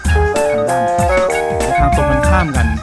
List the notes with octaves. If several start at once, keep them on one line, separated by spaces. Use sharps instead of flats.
G#4
D3
F3
F#3
D#2
F4
D4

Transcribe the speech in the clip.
ทางด้านคลาสสิกในทางตรงกันข้ามกัน